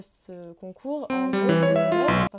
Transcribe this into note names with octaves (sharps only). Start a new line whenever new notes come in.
C4
G3
E3
C#5
E5
F4
B1